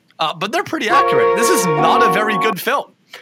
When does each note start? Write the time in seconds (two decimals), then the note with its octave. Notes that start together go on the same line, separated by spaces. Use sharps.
0.90 F4 A#4 C5 C#5
1.77 A#3 C#4 F#4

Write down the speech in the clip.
uh, but they're pretty accurate. This is not a very good film.